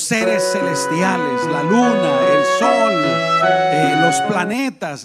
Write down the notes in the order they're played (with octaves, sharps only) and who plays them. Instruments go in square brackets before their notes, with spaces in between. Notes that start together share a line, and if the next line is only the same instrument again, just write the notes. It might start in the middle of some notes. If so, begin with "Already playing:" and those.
[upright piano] F#3 [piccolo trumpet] B4
[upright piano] C#3
B3
E3
[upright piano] B3 [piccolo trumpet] C#5
[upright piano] F#3
[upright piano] C#4 [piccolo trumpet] E5
[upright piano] E3
[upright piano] F#3 [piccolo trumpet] F#5
[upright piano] C#3
G#3